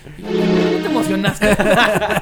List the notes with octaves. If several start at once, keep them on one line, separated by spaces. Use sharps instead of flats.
F3 G#3 D#4 F#4 A4
D#4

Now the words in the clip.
Y yo, ¿qué pedo? ¿No te emocionaste?